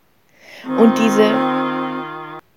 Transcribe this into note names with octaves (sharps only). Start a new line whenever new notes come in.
D#3 C4 F4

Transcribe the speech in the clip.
Und diese,